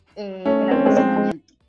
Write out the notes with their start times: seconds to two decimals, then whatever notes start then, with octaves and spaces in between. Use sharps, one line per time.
0.45 A3 C#4
0.71 C4
0.79 C#4
0.86 G#3 C4
0.97 G#3 C4
1.16 G#3